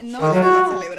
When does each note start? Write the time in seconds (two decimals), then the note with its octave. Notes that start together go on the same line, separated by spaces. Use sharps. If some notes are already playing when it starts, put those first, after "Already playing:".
0.21 D#3
0.32 F#3
0.43 F#4